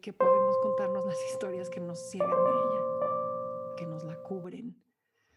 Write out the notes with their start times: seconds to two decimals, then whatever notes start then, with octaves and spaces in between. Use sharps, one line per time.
0.21 C5
2.20 D5
2.32 C5
2.46 D5
3.02 D5